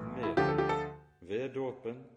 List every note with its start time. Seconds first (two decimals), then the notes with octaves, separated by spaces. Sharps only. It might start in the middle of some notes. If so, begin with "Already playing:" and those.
Already playing: B1 A2 E3
0.23 E4
0.37 D2 D3 F3 G4
0.48 A4
0.58 G4
0.69 A4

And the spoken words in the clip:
med ham ved dåpen